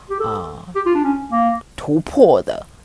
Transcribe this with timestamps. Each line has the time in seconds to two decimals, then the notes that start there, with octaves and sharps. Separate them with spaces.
0.10 G4
0.20 A4
0.76 G4
0.86 F4
0.95 D4
1.04 C#4
1.32 A#3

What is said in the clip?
啊突破的